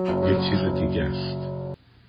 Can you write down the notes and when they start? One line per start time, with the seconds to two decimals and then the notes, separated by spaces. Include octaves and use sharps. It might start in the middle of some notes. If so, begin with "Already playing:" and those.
Already playing: F#3
0.08 F#1
0.23 F#3
0.37 F#3
0.51 F#3
0.66 F#1
0.81 F#1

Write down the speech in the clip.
یک چیز دیگه است.